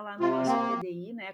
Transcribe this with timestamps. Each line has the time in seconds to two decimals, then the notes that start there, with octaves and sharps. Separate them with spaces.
0.20 C3 F4
0.47 A#3 C4